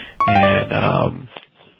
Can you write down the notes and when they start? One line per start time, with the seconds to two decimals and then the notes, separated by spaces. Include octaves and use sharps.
0.20 C#6
0.28 F5
0.35 G5
0.43 D5